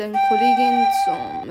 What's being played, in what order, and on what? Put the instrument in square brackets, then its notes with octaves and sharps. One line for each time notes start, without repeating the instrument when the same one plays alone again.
[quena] G5